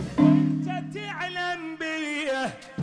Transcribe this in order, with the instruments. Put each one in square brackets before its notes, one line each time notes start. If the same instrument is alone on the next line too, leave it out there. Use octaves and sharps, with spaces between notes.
[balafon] D#3 G3 C4 D4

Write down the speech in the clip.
وانت تعلم بيه